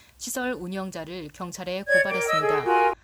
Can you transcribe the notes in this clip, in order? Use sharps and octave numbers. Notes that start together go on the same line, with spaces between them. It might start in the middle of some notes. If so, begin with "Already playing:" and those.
C#5 D5 G#6
A#4 G5 D6
D#5 E6
G#4 A4
F4 F#4 A#4 G#5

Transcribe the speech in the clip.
시설 운영자를 경찰에 고발했습니다.